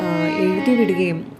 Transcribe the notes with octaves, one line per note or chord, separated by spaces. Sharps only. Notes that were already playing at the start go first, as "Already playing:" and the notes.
Already playing: D#4
C#4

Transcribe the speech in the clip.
എഴുതി വിടുകയും